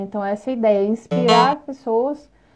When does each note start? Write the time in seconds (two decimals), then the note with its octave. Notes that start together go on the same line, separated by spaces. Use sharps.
1.11 D3 F3
1.28 A3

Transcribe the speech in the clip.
Então, essa é a ideia, inspirar pessoas